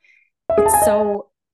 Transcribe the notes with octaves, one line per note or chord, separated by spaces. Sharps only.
E5
G#4
A5
G#5
D#5